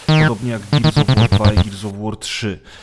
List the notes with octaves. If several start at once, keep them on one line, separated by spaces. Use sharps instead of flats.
D#3
D3
D#3
D3
C3
G#2
A#2
G2
G2
F2